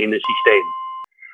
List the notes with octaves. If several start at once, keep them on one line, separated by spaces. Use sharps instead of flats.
C6